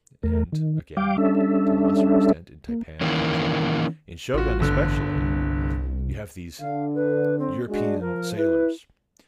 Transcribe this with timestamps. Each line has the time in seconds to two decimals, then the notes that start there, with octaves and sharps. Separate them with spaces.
0.23 E2 A3 A#4
0.52 D#3
0.97 G3 F5 G5 D6
1.18 G3 C#4 D4 A4 E5
2.69 A#3
3.01 D#3 E3 A#3 C#4
4.34 A1 F4 F#4
4.60 G1 D3
5.16 C2
6.59 D3 F5
6.94 B4
7.39 C4
7.69 G#3 D4 F#4
8.00 F3 A#4
8.37 E4 B4